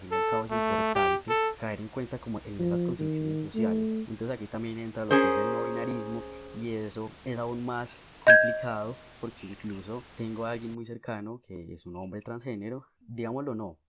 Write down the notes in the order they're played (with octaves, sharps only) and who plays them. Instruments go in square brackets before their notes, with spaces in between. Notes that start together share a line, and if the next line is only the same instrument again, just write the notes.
[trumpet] A4
A3
G4
A4
[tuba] F3
D#3
A3
[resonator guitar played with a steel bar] C#4 G#4 A#4 C5
[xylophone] D#5 G6 G#6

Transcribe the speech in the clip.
fin y al cabo es importante caer en cuenta como en esas construcciones sociales. Entonces aquí también entra lo que es el no binarismo y eso es aún más complicado porque incluso tengo a alguien muy cercano que es un hombre transgénero, digámoslo no,